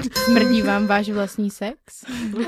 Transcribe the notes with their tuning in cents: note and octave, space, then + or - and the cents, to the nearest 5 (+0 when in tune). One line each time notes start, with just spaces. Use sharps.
C5 -20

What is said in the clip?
Smrdí vám váš vlastní sex?